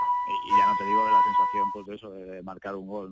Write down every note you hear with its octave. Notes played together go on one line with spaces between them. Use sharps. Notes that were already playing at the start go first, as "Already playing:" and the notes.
Already playing: B5
B5